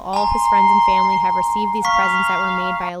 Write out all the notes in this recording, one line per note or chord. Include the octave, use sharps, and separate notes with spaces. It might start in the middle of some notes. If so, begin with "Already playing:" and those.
G#5 A#5 C6
F5 C#6 B6